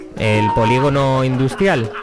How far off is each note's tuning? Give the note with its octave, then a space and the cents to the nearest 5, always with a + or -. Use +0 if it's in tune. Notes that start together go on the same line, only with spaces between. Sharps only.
A#5 -15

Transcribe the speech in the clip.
el polígono industrial.